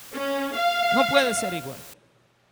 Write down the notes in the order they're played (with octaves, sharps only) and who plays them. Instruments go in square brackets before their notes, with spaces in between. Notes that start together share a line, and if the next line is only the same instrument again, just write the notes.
[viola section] C#4
F5